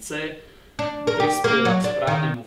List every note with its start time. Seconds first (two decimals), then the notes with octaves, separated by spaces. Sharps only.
0.79 D4
1.07 A#4
1.20 G4
1.44 A#3
1.65 F#3
1.84 D4
2.07 D#3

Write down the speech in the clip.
C prispieva k správnemu